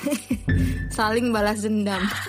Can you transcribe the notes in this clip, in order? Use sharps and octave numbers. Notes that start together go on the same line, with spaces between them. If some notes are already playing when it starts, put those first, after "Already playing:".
G1 F2 A6